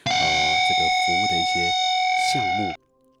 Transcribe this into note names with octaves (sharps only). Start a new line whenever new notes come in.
F5 F#5